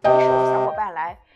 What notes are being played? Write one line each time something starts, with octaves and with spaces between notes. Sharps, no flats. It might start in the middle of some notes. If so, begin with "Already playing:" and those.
C3 D#5 G5